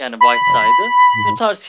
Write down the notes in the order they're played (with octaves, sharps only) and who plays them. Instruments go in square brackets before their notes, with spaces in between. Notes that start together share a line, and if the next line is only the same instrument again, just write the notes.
[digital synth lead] B5